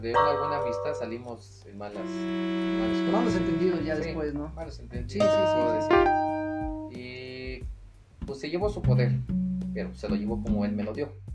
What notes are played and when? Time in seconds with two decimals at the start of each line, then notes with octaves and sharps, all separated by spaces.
0.14 B4 D5 A#5 C#6 D6 E6
1.97 F#3 E4
5.20 D#4
5.91 F4 G4
6.06 G5
8.22 C4
8.84 C3 G#3
9.29 F#3
10.09 G#3
10.47 G#3 A#3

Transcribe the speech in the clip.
De una buena amistad salimos en malas, en malos entendidos ya Sí, después, ¿no? Malos entendidos, Sí, ¿qué sí, te sí, puedo decir? Y, pues, se llevó su poder, pero se lo llevó como él me lo dio,